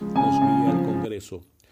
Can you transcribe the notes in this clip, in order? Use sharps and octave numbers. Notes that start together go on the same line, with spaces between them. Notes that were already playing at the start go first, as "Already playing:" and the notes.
Already playing: C#3 F3 G#3
C#3 G#5
C#3
F3